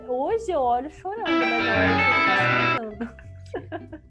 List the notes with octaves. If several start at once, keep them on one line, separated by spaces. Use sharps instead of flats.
E4
G5
G3
F#2
G#4
A4
E4
G3
B2
E4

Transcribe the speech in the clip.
Hoje eu olho chorando, mas na hora eu achei que eu tava arrasando.